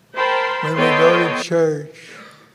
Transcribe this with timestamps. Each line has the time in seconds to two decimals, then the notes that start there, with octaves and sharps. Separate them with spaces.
0.15 A#4 C5 G5 A5 B5 C6
0.76 B3 A4 C#5 D#5 G5 C6